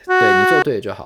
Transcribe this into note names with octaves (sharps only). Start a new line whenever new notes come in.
F#4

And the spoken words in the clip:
对你做对了就好。